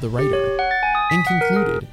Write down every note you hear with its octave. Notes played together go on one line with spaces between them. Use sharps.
G4
C#5
F#5
A6
G#5
D#6
B6
F#5
A#4
G#4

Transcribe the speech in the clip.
the writer and concluded